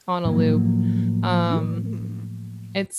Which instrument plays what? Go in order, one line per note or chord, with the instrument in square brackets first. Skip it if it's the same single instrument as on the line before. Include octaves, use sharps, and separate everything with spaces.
[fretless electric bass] A2 F3 F#3 A#3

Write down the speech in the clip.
on a loop. Um, Mm. it's